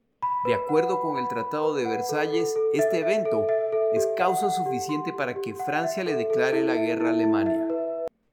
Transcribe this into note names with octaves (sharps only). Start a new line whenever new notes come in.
B5
B4
F#5
B5
B5
B5
B4
F#5
A4
A4
A4
E5
E5
A4
E5
A4
G4
F#5
F#5
G4
C6
G4
G4
F#5
E5
A4
A4
E4
E5
E4
E4
E5
B4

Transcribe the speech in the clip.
De acuerdo con el Tratado de Versalles, este evento es causa suficiente para que Francia le declare la guerra a Alemania.